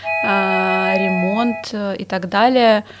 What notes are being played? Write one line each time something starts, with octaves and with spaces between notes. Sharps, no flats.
E5 G#5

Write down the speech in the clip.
а, ремонт э, и так далее,